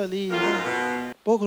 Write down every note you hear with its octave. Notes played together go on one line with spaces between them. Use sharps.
F2 F#3 A#3 F4
F#2
G#2
B2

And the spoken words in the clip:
ali, né? Pouco